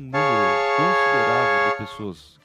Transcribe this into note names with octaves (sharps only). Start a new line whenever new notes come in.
G#4 C#5 F5 A5 C#6